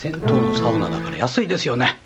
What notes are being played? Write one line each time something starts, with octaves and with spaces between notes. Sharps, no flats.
B2 A3
E3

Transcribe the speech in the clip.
銭湯のサウナだから安いですよね。